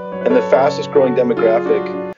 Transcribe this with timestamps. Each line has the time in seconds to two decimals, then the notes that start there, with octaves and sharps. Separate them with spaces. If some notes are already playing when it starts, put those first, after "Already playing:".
Already playing: F#3 B4 D5
0.12 F#3 C#5
0.21 B4
0.30 A4 C#5
0.53 C#3 A4 C#5
0.95 C#3 F#4 A4
1.37 F#3 F4 G#4
1.65 D4 F#4
1.79 F#3
1.93 D4